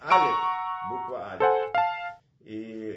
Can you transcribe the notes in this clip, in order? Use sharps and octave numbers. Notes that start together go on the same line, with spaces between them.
F#5 A#5 C#6 E6 D7
A4 C5 F#5 G#5
F5 A5